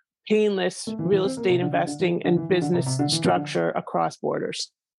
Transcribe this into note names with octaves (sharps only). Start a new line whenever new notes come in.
A3
E3
E3
C4
A#3
C3
D3
D3
D3
E3
D3
E3
E3
D3
C3
C3
D3
E3
F3
D3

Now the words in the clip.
painless real estate investing and business structure across borders.